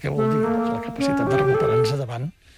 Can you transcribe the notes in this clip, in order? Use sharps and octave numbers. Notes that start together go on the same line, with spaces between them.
A3
A#3
C#4
G4
G4
A4